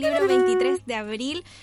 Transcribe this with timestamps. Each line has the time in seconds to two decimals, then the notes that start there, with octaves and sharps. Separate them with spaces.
0.03 D#5
0.12 E5
0.20 G4
0.29 F#4